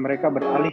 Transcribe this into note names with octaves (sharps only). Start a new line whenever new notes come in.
F#4
F#3 C#4 E4 G#4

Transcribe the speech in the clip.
mereka beralih